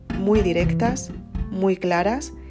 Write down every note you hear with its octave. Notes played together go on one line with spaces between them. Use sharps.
A#3
A#3
E3
F3
A#3
A3